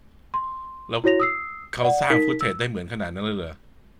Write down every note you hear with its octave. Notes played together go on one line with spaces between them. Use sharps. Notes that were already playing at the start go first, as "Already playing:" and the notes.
C6
E4 F#4 C#5 A#6 F7
D#6 E6 C7
D5 F#5
D#4 A#4 B6
E6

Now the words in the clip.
ๆ แล้วเขาสร้างฟุตเทจได้เหมือนขนาดนั้นเลยเหรอ